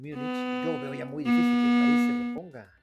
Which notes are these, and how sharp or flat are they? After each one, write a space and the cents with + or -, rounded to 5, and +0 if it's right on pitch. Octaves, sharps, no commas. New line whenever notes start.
B3 +30
B3 -40